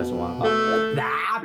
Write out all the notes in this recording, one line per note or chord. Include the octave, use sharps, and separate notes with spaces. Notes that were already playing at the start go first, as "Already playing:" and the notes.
Already playing: B2
A3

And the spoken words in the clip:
sungkawa ya Bila apa